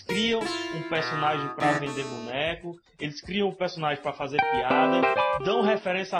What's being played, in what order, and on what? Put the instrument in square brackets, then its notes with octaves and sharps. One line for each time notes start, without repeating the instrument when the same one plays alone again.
[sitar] A#4
E4 F4
B2
E2 D3 D#4
A3
[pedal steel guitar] A#4 G5
C4 G4 B4 D5 E5
G4 A#4 C5 E5 G5
C5 D5 G#5 B5 D6
G4